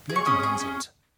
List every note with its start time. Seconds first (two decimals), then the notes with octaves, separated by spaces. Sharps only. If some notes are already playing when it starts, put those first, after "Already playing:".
0.09 G#4
0.16 C#6
0.26 C#4 D#6
0.43 G#4
0.60 C#4